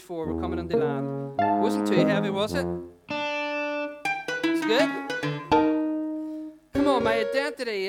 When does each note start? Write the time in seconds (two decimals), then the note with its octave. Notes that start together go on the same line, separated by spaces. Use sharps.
0.24 E2
0.74 C#3 A#3
1.39 G#2 F5 A5
1.96 E3 C4 D#4
2.49 F2
3.10 D4
4.05 G5
4.28 B4
4.43 E4
4.62 D#4
4.79 C#4
5.10 B4
5.23 D3
5.52 D#4 A#4 A5
6.75 C4 C#4 G4 C#5
7.01 A#4 C#5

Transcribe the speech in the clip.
4. We're coming on the land. Wasn't too heavy, was it? It's good? Come on, my identity